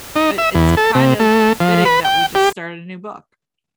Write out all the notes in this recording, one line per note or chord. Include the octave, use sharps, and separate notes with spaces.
D#4
E5
E2
A4
C3
A3
F3
B4
G5
G4